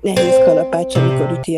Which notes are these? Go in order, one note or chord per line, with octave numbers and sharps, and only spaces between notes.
C4
C3